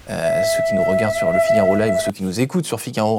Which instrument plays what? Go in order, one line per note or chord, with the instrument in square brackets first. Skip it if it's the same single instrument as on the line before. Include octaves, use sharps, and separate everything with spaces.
[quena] E5